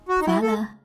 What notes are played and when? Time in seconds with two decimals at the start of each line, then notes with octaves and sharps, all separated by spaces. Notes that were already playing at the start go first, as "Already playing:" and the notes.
0.08 F#4
0.21 D#4
0.26 E4
0.42 A4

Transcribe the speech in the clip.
发了